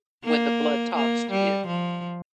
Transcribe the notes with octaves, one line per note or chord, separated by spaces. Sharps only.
A#3
A#3
G3
F3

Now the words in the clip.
when the blood talks to you.